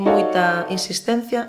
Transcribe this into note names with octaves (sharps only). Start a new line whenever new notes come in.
D#4 F#4 A4 C#5 D5 F5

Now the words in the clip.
moita insistencia